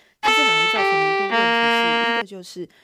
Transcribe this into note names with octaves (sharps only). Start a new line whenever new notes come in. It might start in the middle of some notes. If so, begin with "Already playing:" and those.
A4
G4
A#3